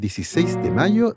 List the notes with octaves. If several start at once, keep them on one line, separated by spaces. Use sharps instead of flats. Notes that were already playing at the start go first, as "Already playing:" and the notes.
A#2 F#3 A#3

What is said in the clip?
16 de mayo